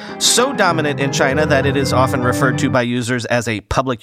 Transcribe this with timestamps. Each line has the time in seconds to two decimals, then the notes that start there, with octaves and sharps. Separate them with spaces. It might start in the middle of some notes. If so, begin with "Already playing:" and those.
Already playing: G#3
0.08 C4 G4
0.24 C4 G4
0.38 B3 G#4
0.54 G3
0.69 C3 G4
0.84 C3
1.00 D#3 G#4
1.15 D#3
1.21 B4
1.30 F2
1.41 B4
1.46 C3
1.61 G2 B4
1.76 G2
1.81 C5
1.91 G2
2.02 D5
2.07 G2
2.22 G2 D5
2.38 D3 D5
2.53 G3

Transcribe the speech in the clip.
so dominant in China that it is often referred to by users as a public